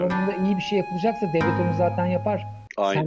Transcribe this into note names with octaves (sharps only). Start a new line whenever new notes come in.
G3 D4 G#5
G#2 B3 C4 A#4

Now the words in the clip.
alanında iyi bir şey yapılacaksa devlet onu zaten yapar. Aynen.